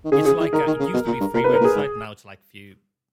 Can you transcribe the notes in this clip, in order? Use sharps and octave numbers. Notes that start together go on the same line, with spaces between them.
D#3
C#3 G#4
D#3
C#3 G#4
E3
D#3 A#4
D#3
C#3
B2
A#2
G2
A#2 A#4
B2 B4
A#4
A#2
G#4
G#2